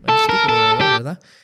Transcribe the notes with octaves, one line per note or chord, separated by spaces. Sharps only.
A4
A#4
A4
G4